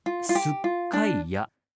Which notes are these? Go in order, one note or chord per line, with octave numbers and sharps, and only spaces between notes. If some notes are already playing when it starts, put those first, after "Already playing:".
F4
F4
G4
F4
D4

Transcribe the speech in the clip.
すっかいや、